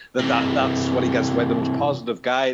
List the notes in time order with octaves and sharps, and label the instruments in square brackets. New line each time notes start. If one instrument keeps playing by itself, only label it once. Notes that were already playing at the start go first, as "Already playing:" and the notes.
[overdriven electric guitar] C3 E3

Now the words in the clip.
That, that that's what he gets away, the most positive guy.